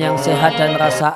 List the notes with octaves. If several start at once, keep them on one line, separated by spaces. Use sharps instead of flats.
C3
C#3
A#3
A#3
D#5
B2